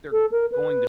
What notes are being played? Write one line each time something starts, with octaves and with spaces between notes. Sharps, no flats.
A4
A#4
B4